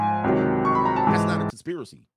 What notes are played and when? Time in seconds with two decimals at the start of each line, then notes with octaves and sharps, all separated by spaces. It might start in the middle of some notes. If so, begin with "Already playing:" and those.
Already playing: G#2 F3 G#5
0.24 C#2 C3 D#3 F#3
0.65 C#6
0.75 B5
0.85 A#5
0.96 A5
1.06 G#2 E3 G#3